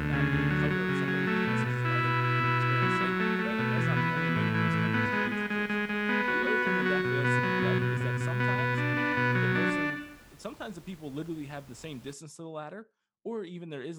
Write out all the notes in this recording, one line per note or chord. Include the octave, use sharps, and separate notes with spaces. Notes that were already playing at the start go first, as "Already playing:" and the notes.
Already playing: D2
C#3
D2
F#3
F#3
C#3
F#3
A3
B2
B2
E4
B2
E4
B2
E4
F#3
F#3
A3
A3
B2
E3
B3
E3
A2
E3
A2
B3
G#3
G#3
G#3
G#3
G#3
B3
F#4
B3
F#3
F#4
B2
B3
F#3
B2
B2
B2
B2
B3
B2
D4
B3
B2
F#3
D4